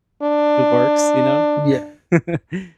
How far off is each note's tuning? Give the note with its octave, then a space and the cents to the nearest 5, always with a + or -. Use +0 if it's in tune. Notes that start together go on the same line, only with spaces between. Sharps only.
D4 +15